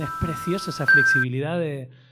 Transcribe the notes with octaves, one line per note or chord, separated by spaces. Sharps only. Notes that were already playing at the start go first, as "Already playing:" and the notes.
Already playing: B5 E6 G6
G6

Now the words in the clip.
Es precioso esa flexibilidad de,